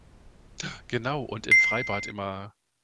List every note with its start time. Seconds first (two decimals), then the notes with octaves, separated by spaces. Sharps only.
1.51 C7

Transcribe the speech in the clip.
Genau, und im Freibad immer.